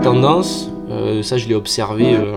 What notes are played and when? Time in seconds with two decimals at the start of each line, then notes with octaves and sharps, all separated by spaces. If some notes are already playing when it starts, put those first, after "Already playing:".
Already playing: E3 G3 B3 D#4
2.00 E3 A3 C#4 E4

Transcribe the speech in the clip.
tendance euh, ça, je l'ai observé. Euh,